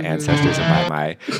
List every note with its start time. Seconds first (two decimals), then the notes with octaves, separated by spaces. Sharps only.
0.28 D3
0.43 D#3
0.58 E3
0.73 F3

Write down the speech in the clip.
ancestors and by my